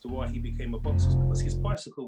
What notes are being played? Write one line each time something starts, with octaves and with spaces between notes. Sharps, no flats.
D#1
F1 C2